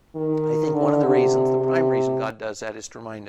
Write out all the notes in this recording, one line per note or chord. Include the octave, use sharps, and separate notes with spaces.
D#3
D3
C3
C3